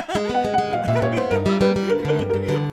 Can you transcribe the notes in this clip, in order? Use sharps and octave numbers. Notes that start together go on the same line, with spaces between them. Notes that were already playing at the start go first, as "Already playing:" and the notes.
G#3
B3 F#5
G#3
F#5
G#3
A#2 F5
A#2 E5
A#2 C#5
B3 C5
G2 A#4
G3
G3 B4
G3
D3 A#4
D3 A#4
G2
A#4
G2
D3 B4